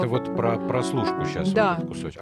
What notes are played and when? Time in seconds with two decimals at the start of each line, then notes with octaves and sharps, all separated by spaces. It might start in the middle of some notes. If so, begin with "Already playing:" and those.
Already playing: F#3 E4
0.14 C#4 A4
0.35 F#3
0.46 G4
0.55 C#4
0.77 E4 F#4
0.96 E4
1.07 F#4
1.18 D3
1.38 F#3
1.58 E4
1.78 B3